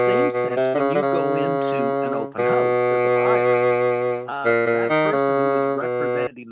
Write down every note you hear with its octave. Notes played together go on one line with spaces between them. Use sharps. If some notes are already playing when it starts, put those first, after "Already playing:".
Already playing: B2
B2
B2
C3
D3
C#3
D3
C#3
B2
A#2
A#2
D#3
C#3
B2